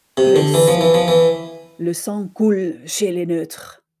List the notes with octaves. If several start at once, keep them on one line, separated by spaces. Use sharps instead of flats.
C3
D3
E3
F3
E3
F3
E3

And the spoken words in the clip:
Presse Le sang coule chez les neutres.